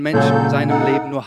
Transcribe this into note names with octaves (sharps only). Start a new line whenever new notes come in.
A#2 C#3 F#3 G#3 A4 G6
D#4 A4 F#5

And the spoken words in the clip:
Mensch in seinem Leben nur